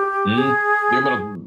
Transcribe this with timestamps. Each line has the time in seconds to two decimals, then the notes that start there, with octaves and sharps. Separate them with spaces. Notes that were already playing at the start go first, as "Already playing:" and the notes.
Already playing: G4
0.38 G#4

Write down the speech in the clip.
Mm. Jo men att